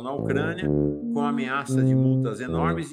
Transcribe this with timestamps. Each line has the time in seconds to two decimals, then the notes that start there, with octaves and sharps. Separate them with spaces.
0.18 A1
0.61 D2
1.02 A#3
1.69 C3
2.47 E2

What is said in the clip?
na Ucrânia, com ameaça de multas enormes,